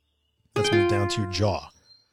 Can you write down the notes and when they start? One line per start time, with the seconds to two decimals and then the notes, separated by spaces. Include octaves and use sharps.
0.56 G#4
0.64 G5
0.72 F4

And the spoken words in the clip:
Let's move down to your jaw.